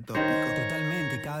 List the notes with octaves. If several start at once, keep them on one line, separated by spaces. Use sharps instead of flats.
D#3 C5 C#5 A#5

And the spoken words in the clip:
tópico. Totalmente, y cada